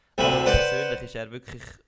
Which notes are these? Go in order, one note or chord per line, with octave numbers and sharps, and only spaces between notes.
D2 C3 A3 B5
B4 C5 D5 F#5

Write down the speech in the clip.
aber persönlich ist er wirklich